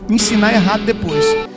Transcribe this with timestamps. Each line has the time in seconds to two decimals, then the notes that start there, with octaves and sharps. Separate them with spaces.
0.20 F#2 D3 G#3
1.09 A4 D#5 A5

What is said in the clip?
ensinar errado depois